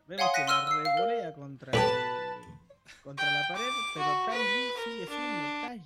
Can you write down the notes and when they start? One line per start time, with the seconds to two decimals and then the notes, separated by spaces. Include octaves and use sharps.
0.18 C#5 F5 F#5 G#5 C6 D#6
0.34 F#6 A#6 B6 C#7 D#7
0.48 C6 E6 F6 D#7 G7
0.67 E6 C7
0.85 F5
0.97 A#4
1.73 A2 G4 B4 G5 A5
3.17 G5
3.55 D6
3.98 F#4
4.30 B4
4.76 A#4
5.09 D4